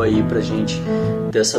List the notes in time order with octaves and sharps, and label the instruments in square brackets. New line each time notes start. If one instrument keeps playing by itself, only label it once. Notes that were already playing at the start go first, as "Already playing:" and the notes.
Already playing: [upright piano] D4
[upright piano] B2 [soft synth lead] E3
[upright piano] B3
A3